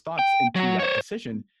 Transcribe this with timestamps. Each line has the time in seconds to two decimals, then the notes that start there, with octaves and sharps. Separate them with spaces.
0.19 G5
0.56 F#3 F#4
0.79 C5 C#5